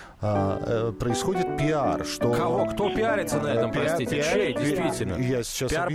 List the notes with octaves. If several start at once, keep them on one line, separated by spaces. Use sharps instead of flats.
F#5
D3 G4 G5
F#3
B3 G4 G5
F#4 F#5
D3 F#5
E4 E5
F#3 D4 D5
A2 D4 D5
A2 E4 E5
F#4 F#5
A2
D4 D5
A2 D4 D5
E4 E5
C#4
C#4 C#5
A3 B3 B4
B3 B4
C#4
D4 D5
F#3 E4 E5
F#3